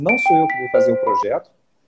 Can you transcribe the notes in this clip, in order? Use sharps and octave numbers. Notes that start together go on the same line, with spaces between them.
D7
G5
B6
C5
B5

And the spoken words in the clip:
não sou eu que vou fazer o projeto